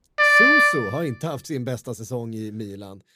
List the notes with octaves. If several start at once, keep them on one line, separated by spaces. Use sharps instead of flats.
D5